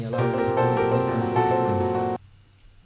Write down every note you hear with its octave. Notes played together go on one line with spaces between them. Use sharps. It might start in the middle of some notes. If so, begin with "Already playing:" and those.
C5
A#2 G4 A#4
C4 G4 A#4
A#2
A4 C5
F#3
A#2 G4 A#4
C4
A#2
F#3
A#2 F#4 A4
C4
A#2
F#3
A#2 F#4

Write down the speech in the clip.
je Allahu poslanik poslan sa istinom.